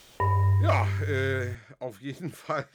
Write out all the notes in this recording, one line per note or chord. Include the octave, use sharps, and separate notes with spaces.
G2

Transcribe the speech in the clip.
ja, äh, auf jeden Fall.